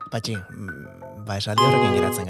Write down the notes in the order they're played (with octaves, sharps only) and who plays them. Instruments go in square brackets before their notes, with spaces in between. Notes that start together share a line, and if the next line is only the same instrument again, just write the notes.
[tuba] B2 [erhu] G#4 [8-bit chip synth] C6